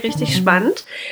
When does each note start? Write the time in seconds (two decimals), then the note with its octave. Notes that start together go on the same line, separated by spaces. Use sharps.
0.09 D4
0.15 D#3
0.22 D4
0.28 C3
0.35 F#3